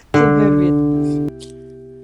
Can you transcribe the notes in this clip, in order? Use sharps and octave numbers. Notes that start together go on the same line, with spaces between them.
D3